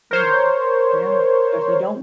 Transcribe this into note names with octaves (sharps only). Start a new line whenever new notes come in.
A#4 C5 C#5